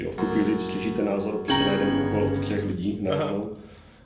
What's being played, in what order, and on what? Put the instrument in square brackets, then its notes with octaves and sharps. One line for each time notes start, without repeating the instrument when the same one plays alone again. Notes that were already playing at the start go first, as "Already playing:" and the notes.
[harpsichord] F#2
[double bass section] G1 B3 [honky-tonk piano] C#3 F#7 [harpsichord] C#5 G5 A#5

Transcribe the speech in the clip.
Jo. V tu chvíli slyšíte názor prostě na jeden úkol od třech lidí najednou